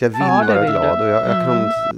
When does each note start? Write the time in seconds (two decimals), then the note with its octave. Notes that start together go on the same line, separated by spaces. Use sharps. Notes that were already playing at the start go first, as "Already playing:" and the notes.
0.14 A5
0.28 G#5
0.41 F#5
0.54 F5
0.68 E5